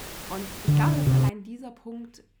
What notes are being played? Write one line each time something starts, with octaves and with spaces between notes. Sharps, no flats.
D3
C3